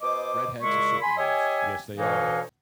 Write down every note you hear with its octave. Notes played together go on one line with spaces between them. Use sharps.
B2 C5 D#5 D6
A#2 C#3 G#3 E4 C#6
G#5 B5 C6
G4 C#5 D#5 E5 G#5
D2 B2 E3 D#4 C#5 F5